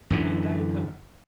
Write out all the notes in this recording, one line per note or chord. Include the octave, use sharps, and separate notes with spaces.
F#2 D3 E3